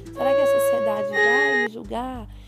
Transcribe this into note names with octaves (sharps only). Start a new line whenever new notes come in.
C#5
G#4 A#6